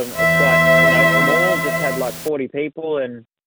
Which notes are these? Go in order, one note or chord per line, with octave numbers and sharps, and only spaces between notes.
E2 C5 E5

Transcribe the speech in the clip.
And it was quite, you know, small. Just had like forty people, and